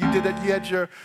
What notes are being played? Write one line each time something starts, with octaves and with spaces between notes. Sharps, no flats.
D2